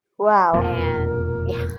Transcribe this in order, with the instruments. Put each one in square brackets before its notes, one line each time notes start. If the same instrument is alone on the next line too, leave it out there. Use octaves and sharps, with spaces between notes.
[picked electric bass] E1 F2 A#2 [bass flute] A#4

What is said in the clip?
Wow. and yeah,